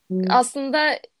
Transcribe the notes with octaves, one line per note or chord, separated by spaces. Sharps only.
F#3